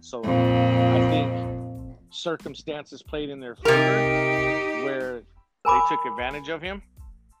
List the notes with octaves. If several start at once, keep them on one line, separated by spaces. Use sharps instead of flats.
F2 A#2
C3 D#4 G4 A#4
A#4 G#5 B5 D6